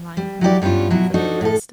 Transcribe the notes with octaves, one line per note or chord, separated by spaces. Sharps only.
G3
F#3 E4 G4 D5
G2 G3 B3 C#4 F4
B2 F#3 E4
D4 D#4 F#4 A4
A2 A4